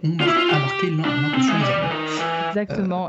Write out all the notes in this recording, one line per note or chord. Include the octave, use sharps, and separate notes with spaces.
F4
E4
F4
G4
D4
C4
G#3
G3
E3
D#3
E3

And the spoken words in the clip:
ont a marqué l'inconscient des Allemands. Exactement,